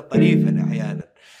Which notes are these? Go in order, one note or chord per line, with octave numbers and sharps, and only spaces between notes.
D#3 F#3 A3